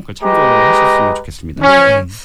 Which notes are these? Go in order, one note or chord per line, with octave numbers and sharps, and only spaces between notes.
G#3 G4 B4 D#5 A#5
C#4